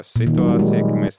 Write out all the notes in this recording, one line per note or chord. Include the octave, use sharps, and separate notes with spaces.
A#2
D#3
F#3
G3
G#3